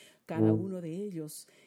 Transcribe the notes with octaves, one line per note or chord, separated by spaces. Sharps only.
A2